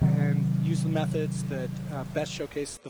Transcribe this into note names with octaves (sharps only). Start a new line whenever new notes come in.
C3 D#3 F#3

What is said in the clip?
and use the methods that uh, best showcase the